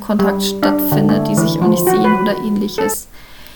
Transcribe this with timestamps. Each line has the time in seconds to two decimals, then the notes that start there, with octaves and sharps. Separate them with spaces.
0.19 G3
0.63 D4
0.92 D3
1.09 A3
1.37 E3
1.62 F3
1.87 F#4
2.04 B4
2.78 A4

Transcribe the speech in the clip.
Kontakt stattfindet, die sich auch nicht sehen oder ähnliches.